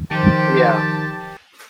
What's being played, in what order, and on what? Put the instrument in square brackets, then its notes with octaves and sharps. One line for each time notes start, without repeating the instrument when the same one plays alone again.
[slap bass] D#3 [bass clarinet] F3 [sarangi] G4 [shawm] A5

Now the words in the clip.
yeah,